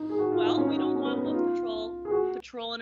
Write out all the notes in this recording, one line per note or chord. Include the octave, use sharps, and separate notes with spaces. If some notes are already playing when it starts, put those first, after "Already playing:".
Already playing: D#4
G#4
F#4
F4
D#4
C#4
D#4
F#4
C#4
B3
B3
D#4
F4
G#4
F#4